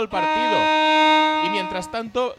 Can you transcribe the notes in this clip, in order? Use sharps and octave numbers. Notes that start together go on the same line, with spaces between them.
D#4